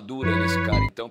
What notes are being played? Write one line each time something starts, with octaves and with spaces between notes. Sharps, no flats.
F#2 F3 E4 B4 C#5
G#1 B5 C7